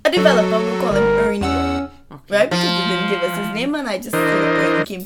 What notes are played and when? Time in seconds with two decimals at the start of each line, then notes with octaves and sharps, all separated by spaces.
0.17 F#3 F#4 A4
0.91 G1 G3 A#4
1.41 E2 C#4 F#5 E6
2.51 F3
4.13 E3 D4 A#4 C5 D#5